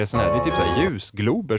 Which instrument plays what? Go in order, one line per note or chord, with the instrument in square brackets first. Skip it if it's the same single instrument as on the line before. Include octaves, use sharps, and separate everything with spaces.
[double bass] D2 [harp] F4 C#6 E6 [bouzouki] D5 G#5 A#5
[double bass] F2 [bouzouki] F#4 [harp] C#5 F6 [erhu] G#5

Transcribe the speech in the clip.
det sån här, det är typ så här ljusglober